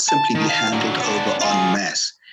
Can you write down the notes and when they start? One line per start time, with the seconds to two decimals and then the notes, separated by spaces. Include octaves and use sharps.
0.09 A5
0.35 D#3
0.49 F5
0.72 F#3 D4
1.00 B3 D4
1.41 F4 G#4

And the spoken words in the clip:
simply be handled over en masse.